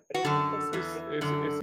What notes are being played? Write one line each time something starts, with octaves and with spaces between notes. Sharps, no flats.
F#4
F#2 D3 A4
E2 E3
F#2 D3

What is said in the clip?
pregunta. Es, es,